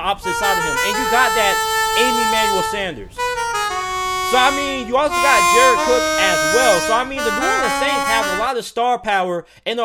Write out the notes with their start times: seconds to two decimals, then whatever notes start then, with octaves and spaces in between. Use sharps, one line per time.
0.24 A#4
0.42 A4
0.60 A#4
0.76 B4
0.94 A4
3.18 B4
3.36 A#4
3.54 G#4
3.71 F#4
5.10 F4
5.78 D#4
7.17 D4
7.40 C4
7.63 C#4
7.87 C#4
8.04 C#4
8.21 D4